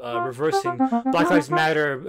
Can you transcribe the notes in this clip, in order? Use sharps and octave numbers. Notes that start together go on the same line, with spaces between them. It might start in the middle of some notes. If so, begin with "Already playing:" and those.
F4
G4
F4
C4
A#3
C4
D4
F4
D4
F4